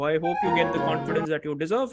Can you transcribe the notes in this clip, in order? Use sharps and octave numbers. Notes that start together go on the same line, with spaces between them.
G5
G#5
F2 E3 A#3 F4 A#5
C#5
C#3 F3 A#3 F4 C#5
A#4
E3 G#3 G#4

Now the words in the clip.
I hope you get the confidence that you deserve.